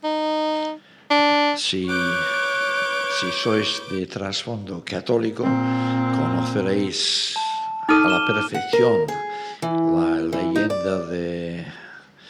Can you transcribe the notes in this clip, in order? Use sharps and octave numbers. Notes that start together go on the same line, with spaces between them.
D#4
D4
B4 C#5 D6 F#6 G6
A#2 C4
A5
D#4 A4 D6 F6 D#7
E7 G7
F#5
A#4
G#4
E3
E3
D#4
D5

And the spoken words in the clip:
Si, sois de trasfondo católico, conoceréis a la perfección la leyenda de,